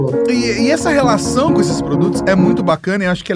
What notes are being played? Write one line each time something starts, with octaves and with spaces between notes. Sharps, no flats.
A#3 C#4 A#4
A#2
A#3 C#4 A#4
D#2
C#3 F3 C#4 F4
D#2
C#3 F3 C#4 F4
C#2
C#3 F3 C#4
C#2
C#3 F3 C#4